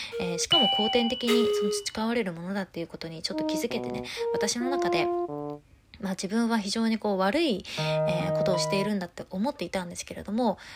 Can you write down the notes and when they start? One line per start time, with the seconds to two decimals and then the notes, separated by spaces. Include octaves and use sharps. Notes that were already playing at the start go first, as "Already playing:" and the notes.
0.12 A#4
0.52 G5 F#7
1.28 G#4
3.33 D#4
3.70 B2
4.17 A#4
4.61 F4
5.29 D3
7.77 D#3
8.20 D#4
8.53 B5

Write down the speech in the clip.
えー、しかも後天的にその培われるものだっていうことにちょっと気づけてね私の中でまあ、自分は非常にこう悪い、えー、ことをしているんだって思っていたんですけれども